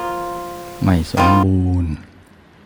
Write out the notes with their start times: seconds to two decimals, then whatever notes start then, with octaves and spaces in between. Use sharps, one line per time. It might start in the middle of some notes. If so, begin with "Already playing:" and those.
Already playing: F3 A#3 F4
1.17 D#3 G3 C4 F4